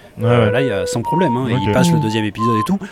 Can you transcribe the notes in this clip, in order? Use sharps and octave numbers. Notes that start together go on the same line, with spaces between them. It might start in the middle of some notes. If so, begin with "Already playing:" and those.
B4
A#5
A5
C6